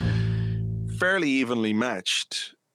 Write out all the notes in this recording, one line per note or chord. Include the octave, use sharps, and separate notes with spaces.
A1 F2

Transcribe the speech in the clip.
fairly evenly matched.